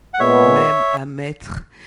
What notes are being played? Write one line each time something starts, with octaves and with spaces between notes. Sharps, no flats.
F#5
A#2 G#3 B3 C#5 E5